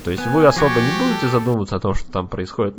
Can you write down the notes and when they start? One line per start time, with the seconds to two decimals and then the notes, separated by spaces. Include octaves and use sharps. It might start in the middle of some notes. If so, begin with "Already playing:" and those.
0.18 B3 G#5
0.56 F3 F#4 G4 G#5 C#6
1.06 A4